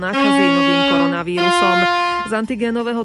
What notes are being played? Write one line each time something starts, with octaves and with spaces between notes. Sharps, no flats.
C#4
F4